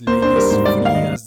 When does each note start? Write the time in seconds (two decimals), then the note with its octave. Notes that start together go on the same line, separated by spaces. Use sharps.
0.07 A#3 C5
0.22 D4 C5
0.36 G3 A#4
0.50 G#2 C5
0.65 G3 D5
0.80 A#3
0.85 F5
0.94 D#3 D#5